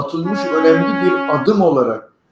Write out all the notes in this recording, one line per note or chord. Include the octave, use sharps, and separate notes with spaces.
C#4